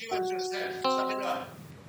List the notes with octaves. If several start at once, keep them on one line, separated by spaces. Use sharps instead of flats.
F#4
C4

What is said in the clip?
you and just said, suck it up,